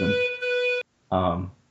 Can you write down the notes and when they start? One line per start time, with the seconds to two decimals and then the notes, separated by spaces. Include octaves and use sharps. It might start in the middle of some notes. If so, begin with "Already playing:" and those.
Already playing: B4
0.41 B4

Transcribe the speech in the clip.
And, um,